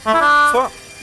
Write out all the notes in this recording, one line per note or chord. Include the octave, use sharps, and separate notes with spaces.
A3
E4
D4